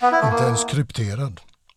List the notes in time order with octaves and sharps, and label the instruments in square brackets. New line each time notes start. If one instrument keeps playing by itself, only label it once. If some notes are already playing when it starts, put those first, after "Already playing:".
[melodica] B3
E4
A3
A#3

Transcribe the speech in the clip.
inte ens krypterad.